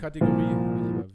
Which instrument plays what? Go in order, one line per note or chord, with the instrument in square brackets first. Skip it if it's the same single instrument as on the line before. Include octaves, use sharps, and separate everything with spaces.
[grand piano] C2 A#2 F3 A#3